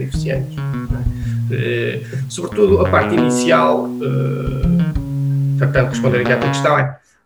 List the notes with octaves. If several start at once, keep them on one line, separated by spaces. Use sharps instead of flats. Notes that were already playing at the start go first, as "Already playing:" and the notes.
D#3
D#3
C#3
B2
B2
B2
A#2
G#2
F2
F#2
G#2
B2
C#3
F3
D#3
C#3
C#3
A#2
G#2
A#2
C#3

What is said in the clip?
eficientes. É? sobretudo a parte inicial, tentando responder aqui à tua questão, é,